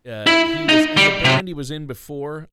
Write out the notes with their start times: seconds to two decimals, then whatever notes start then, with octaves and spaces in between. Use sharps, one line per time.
0.27 E4
0.69 D#4
0.97 G3
1.25 C3